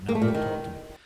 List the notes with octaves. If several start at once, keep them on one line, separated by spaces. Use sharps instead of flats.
A#3
A3
A#2
G3
D#3